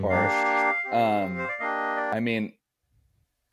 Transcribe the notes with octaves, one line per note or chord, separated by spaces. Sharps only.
A#3 D4 G4 F5
C4 G4
C5
D5
A#3 D4 G4 D#5
D5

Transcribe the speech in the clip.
part um i mean